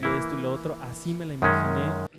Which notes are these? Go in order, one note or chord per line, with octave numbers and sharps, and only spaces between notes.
E3 A#3 E4
F#2 D#3 G#3 C#4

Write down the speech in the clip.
y esto y lo otro. Así me la imaginé.